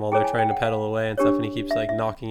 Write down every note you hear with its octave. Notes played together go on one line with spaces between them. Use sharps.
E4 G#4 C#5 G5
G#5
G5
F#5
F5
D4 G4 A#4 C#5
E5
E5